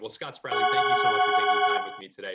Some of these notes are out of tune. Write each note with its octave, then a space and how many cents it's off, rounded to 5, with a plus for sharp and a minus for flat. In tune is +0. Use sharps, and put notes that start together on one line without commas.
G#4 +0 F#5 +0 C#6 +0